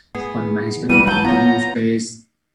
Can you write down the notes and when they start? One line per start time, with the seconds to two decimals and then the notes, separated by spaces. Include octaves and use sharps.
0.15 B3 G#4
0.89 E3 G3 F#4 B4 D#7
1.07 F#3 F#5 A5 G6
1.25 B3 F4 C#5 A#5